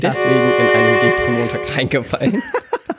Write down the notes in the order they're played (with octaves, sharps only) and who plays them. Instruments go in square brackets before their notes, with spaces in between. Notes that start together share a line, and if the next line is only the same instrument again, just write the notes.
[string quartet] F#4 G#4 D5 C6